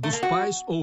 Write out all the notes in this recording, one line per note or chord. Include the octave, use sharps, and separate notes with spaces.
A3
A#3
F#4